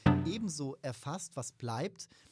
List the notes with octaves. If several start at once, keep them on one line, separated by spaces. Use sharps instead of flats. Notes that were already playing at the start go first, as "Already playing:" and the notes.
F#2 C3 F#3 B3 D4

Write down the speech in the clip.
ebenso erfasst, was bleibt,